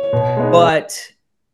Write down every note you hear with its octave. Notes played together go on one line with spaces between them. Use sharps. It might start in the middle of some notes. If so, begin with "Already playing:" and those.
Already playing: C#5
B2
G#3 B3 D#4